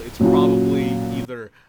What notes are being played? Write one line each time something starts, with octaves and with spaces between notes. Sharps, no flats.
A#2 F#3 C#4 F4